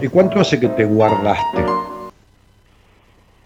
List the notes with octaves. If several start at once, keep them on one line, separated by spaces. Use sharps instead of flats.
A2
A3 C4 D#4
A5
F#2 A#5
A#5
F#3 A#3 D4
C6